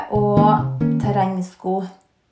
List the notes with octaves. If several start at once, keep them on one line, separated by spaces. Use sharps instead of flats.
C3
D#3 A#3 C#4
C3
D#3 A#3 C#4
C3